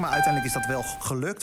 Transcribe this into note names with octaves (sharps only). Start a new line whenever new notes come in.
G5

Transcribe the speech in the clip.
Maar uiteindelijk is dat wel gelukt.